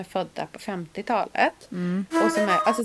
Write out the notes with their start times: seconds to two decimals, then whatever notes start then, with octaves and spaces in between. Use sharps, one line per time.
2.13 E4
2.35 D#5
2.49 D#6
2.65 C#6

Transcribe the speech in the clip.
är födda på 50-talet mm. och som är alltså